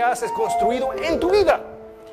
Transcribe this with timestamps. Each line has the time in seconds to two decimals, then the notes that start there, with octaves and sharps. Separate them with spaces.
0.22 A#5
0.40 G5
0.46 F5
0.70 C5
0.93 G4
1.02 C5
1.10 A#4
1.28 C5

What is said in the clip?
haces construido en tu vida.